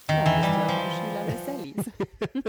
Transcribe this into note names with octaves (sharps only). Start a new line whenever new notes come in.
D#3
E3
G3
F3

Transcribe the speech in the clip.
Klar, gewesen. du bist ja auch ein Schüler mit Sallys.